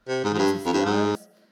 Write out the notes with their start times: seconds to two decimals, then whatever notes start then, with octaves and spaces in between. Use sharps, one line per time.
0.08 C3
0.24 G#2
0.34 G#2
0.38 G2
0.66 F2
0.73 G2
0.85 G#2